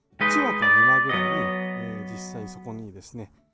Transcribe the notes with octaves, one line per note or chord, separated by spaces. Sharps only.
G#3 D#4 B4 D#5
D5
F#3 B3 D#5